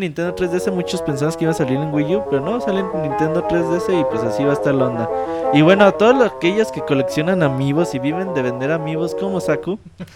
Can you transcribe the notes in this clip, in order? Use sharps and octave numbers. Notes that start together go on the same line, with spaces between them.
F#2
D#3 F#3 C#4
F#2
D#3 F#3 C#4
E3
A3 D#4 G#4
E3
A3 D#4 G#4
G#2
F#3 C#4
G#2
F#3 C#4
C#3
E3 A3
C#3
E3 A3
D#3
G#3 D#4 G#4
D#3
G#3 D#4 G#4
C3
D#3 A3
C3
D#3 A3
G#2
F#3 A3
G#2
F#3 A3
E3
A3 C4
E3
A3 C4
D#3
A3 C#4 G#4
D#3
A3 C#4 G#4
C3
D#3 G#3 D#4
C3
D#3 G#3 D#4
F#3
C#4 E4
F#3
C#4 E4
F#3
A3 C#4 F#4
F#3
A3 C#4 F#4
C3
F#3 A3 C#4
C3
F#3 A3 C#4
F#2
D#3 F#3
F#2
D#3 F#3